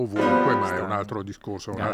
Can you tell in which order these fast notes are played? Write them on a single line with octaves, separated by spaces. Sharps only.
F3 G3 B3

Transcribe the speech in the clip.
ovunque, ma è Sta- un altro discorso, un Grazie.